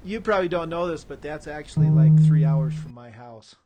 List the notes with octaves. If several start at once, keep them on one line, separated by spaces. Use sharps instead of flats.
D#3